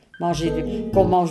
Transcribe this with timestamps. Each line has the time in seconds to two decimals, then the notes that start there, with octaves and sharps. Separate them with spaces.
0.14 G6
0.31 A1 D3
0.45 B3 A4 D#5
0.65 F#3 A3 A#3 G#4
0.93 G1 A#2 G#3 A#3 D#4 G#4